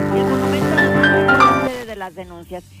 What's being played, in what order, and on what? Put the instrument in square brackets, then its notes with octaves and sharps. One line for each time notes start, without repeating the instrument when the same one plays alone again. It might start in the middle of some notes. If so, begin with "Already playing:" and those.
Already playing: [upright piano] G2 D3 F3
G3
C4
G2
D3
G2 A6
D3
G6
G3
C4 F6
D6